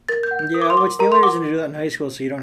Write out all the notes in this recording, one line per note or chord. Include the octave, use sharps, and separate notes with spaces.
A#4 A6
G6
F#5
G6
A#4 D#6
D6
C6
F#5 D6
A#4 A#5
C6
F#5 D6